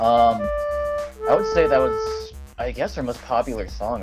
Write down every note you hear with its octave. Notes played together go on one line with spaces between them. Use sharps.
F5
D5
A4